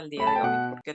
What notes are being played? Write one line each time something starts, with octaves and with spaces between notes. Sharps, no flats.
A3 B5
A5
G5
B2 F#5